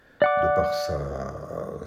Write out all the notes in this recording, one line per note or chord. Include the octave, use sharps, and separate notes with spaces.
D5 F#5 D6